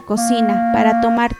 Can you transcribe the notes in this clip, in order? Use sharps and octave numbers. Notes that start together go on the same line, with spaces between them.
A#3